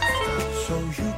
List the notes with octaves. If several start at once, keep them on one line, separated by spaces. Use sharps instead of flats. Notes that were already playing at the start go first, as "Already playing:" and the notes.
A#5
C5
C6
A4